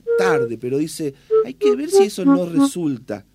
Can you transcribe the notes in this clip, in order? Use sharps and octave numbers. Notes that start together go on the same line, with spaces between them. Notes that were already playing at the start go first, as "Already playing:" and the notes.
A#4
A4
G#4
G4
C#4
C#4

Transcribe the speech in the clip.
tarde, pero dice, hay que ver si eso no resulta.